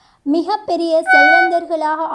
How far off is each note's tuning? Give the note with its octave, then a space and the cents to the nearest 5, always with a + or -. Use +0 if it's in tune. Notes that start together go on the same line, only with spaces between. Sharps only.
F#5 +20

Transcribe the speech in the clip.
மிக பெரிய செல்வந்தர்களாக